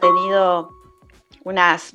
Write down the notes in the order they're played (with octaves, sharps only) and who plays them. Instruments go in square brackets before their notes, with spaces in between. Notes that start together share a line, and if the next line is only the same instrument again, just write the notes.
[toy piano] F4 F#4 C#6 E6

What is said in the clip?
tenido unas